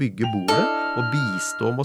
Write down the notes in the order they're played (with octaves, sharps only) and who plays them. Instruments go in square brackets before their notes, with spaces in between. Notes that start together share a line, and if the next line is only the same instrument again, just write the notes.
[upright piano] G5 F7
[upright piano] D4 E4 D#5 [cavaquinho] A4 [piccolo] F6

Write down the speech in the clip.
bygge bordet og bistå med